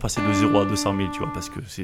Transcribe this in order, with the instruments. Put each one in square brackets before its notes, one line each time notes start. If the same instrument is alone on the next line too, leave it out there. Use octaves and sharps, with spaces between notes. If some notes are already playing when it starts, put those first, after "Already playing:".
[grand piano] D4